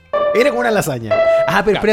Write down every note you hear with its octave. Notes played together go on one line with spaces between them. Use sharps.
D5
E5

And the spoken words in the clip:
Era como una lasaña. Ah, pero Claro.